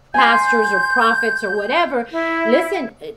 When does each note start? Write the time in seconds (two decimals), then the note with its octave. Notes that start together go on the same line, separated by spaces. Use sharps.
0.14 G#5 C6 G6
2.12 E4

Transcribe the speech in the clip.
pastors or prophets or whatever. Listen,